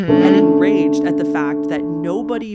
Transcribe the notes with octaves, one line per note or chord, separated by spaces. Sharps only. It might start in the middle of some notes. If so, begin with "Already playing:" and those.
D3 A3 C#4